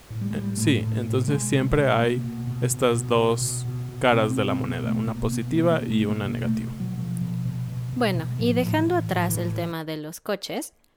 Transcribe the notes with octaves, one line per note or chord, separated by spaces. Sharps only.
A2
G3
A2 G#3
G3
A2 A3
A2
A2
B2 G#3
B2
G#3
B2
B2 A#3
B2
B2
B2
B2
B2
B2
B2
B2
B2 C4
C4
B2
C4
B2
B3
B2 A3
B2 A#3
B2 B3
B2 A#3
A#3
B2
A3
B2
A#3
B2
A3
B2
B2
F#3
B2 F3
B2
B2
B2
B2
B2
A2 F3
A2
E3
A2
A2 F3
E3
A2
E3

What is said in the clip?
Eh, sí, entonces siempre hay estas dos caras de la moneda, una positiva y una negativa. Bueno, y dejando atrás el tema de los coches,